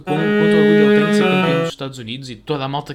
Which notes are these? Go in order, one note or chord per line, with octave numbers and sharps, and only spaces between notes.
F#3
G#3
G#3
F#3
E3